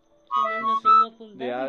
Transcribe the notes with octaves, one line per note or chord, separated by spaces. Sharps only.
B5 C#6 D#6
E5
C#6
D#6 E6